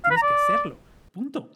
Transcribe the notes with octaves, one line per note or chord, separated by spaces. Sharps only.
F5
B4
A#5
D5